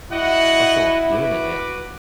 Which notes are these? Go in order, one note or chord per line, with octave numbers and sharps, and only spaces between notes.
E4 F#4 D#5 F#5
F#4 B4 D6